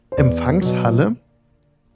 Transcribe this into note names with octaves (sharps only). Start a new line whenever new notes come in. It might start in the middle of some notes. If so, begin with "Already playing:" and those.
C5
E2 D5
B2 F#3